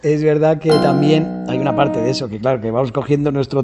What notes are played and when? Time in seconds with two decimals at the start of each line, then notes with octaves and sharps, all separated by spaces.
0.70 B1 F4 C6
1.49 D#4